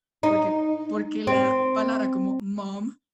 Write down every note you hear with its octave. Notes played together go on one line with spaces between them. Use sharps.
D#4
C4